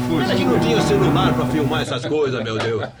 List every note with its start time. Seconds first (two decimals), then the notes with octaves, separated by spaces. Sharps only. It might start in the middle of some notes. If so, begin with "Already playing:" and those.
Already playing: B1 B2
0.26 G3
0.33 F#3
0.40 F3
0.47 E3
0.54 D#2 D#3
0.78 D2 D3
0.92 C3
1.01 C#2 C#3
1.20 A#2
1.24 B1 B2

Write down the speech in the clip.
Pena que não tinha celular pra filmar essas coisas, meu Deus.